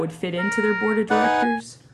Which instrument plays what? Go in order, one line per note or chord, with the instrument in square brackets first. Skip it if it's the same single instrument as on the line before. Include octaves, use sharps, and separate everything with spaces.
[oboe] A#4
[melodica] D#4 B4 F#5 [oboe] D5
[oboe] G#5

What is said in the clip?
would fit into their board of directors?